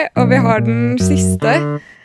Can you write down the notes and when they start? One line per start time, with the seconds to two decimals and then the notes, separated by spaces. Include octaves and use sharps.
0.17 B1
0.58 A#2
1.00 F#2
1.42 D3